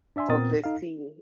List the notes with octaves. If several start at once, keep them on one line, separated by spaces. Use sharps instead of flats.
D4 D5 E5 G#5 C6
A#2 B3 C4 A#4 D#6 A6
D#4 A4 F5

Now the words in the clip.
of the sea.